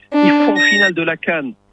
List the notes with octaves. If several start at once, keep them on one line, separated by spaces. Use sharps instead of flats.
D4
A#6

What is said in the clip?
Ils font finale de la Cannes